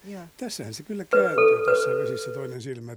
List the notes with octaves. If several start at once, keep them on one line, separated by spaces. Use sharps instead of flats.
B4
A4
B4